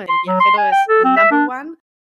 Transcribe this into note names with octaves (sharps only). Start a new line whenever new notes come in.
C6
F#3
C6
G#5
G5
A4
C4
E5
D4